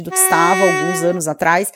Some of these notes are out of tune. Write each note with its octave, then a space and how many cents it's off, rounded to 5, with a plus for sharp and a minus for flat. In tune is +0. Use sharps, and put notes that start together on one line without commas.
F#4 +25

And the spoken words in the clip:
do que estava alguns anos atrás.